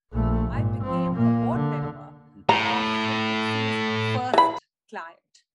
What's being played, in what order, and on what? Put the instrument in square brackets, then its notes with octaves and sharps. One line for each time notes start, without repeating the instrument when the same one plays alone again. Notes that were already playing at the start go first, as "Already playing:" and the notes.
[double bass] A#1 A3
G#1 A#2
F3 C4
A#2 A#3
D3
[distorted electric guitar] A2 [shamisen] A#5
[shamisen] E3 B5